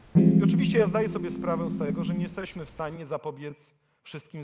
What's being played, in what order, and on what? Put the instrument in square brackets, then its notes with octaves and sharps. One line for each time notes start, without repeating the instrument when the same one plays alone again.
[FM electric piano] E3 F3 G3 G#3 C4 F4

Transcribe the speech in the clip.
I oczywiście ja zdaję sobie sprawę z tego, że nie jesteśmy w stanie zapobiec wszystkim